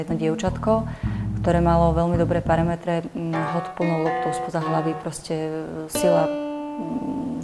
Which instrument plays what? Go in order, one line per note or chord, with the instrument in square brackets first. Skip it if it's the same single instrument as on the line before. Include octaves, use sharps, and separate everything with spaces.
[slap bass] A3
D#1
A#1 G#2 G3
C#2
A#1 A2 C#4
E1 D2 G#2 E3
[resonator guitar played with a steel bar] B2 G#3 D5
F#3
D#4
F3 B3
D#3 F#3
[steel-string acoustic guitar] D4